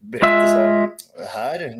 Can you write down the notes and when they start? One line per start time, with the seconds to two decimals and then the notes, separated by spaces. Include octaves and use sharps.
0.22 G#3 F4 E5 E6